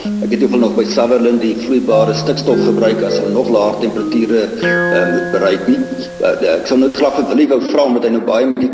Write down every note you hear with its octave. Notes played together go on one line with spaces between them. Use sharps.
G#3
D#3 F5
G#3 F4 G4
A4 B4 D5
D#4
F3 F4 C5 G#6